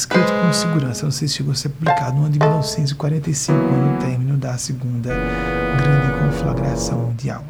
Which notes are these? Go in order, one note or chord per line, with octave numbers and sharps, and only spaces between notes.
G#3 B4 C5
C5 F5 A5
G#3 A3 A4
E3 F#3 A#3 B3 E4
F#1 A#2 C#3 E3 B3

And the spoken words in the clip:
escrito com segurança, não sei se chegou a ser publicado no ano de 1945, ano término da Segunda grande conflagração mundial,